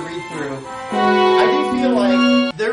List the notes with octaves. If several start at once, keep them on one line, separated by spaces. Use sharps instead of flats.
G#3 F#4 B4
B3
C#5 F6